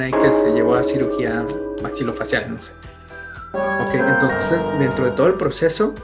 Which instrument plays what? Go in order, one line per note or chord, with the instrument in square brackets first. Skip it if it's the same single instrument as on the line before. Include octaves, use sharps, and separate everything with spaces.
[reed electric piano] C#4 D#4 E4 G#4 C5 C#5
[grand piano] G3 [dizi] C#5
[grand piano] A#3 C4 [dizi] G6
[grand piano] G1 A#6 [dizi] A#4